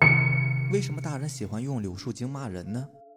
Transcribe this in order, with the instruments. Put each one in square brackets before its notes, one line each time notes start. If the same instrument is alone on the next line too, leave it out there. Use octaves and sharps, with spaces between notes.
[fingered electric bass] C3 D#3 [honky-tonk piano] C#7